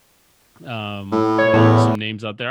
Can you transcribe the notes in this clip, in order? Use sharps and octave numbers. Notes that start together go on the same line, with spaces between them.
A2
C#5
E2 A2